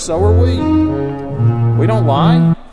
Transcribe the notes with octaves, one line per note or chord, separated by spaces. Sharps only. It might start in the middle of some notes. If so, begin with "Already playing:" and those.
F2
D#4
C#3
A#2
A#2
E3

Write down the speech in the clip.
So are we. We don't lie.